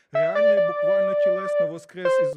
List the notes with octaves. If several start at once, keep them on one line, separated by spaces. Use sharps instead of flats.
E5
D5
D5
C5